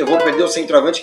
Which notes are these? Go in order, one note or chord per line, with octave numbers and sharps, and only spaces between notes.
G#4
E5
B4
D5
A#4